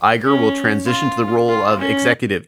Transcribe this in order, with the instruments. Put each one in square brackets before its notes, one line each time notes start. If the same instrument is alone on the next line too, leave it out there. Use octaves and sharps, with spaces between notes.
[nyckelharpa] C#4
F4
F4
C#4